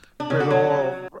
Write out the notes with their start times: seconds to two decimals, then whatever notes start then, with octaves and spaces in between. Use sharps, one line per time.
0.20 D4
0.30 C#3
0.40 F#4
0.51 F#3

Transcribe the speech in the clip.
pero